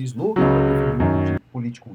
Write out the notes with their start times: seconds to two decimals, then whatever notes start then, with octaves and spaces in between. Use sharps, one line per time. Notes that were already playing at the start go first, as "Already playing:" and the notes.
0.36 C#2 C#3 F#3
1.00 F#2 D#3 F#3